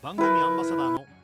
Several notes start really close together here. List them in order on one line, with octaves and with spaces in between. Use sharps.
E4 B4 A#4